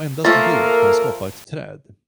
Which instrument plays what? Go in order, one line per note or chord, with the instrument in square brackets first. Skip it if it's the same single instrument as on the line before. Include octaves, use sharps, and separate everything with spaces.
[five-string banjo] F3 A3 [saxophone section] A#3 A#4 [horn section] A4 [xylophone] A6